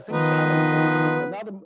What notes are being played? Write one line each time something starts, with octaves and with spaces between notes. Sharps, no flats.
D#3 F3 B3 D#4 B4